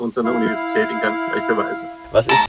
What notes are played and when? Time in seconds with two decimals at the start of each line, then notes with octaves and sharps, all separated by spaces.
0.24 E4 F5
2.29 G#3 A5 A#5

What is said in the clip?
uns an der Universität in ganz gleicher Weise. Was ist